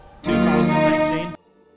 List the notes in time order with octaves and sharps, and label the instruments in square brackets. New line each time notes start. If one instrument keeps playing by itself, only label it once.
[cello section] D#2 D#3 F#3 F4
D#4